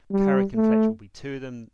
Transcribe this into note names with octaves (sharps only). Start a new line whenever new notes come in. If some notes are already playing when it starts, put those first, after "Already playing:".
G3
A3